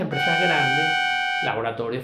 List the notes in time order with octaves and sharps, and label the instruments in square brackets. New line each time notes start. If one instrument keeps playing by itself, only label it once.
[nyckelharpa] F#5 G5